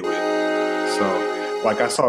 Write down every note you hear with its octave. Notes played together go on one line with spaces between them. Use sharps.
F#3 C4 D#4 G#4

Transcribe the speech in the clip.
with. So, like I saw